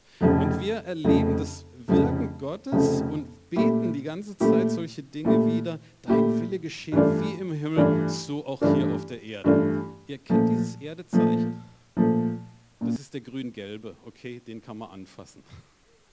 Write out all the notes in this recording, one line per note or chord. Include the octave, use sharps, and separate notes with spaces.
F1 F2 C#3 F3 A3
F1 F2 C#3 F3 A3
F1 F2 C#3 F3 A3
F1 F2 C#3 F3 A3
A#2 A3 E4 G4
A#2 A3 E4 G4
A#2 A3 E4 G4
A#2 A3 E4 G4
G2 E3 A3 D4 F4
G2 E3 A3 D4 F4
G2 E3 A3 D4 F4
G2 E3 A3 D4 F4
A#2 F3 A3
A#2 F3 A3
A#2 F3 A3
A#2